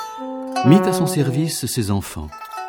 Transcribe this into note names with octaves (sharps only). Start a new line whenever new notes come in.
C4
F#3
E3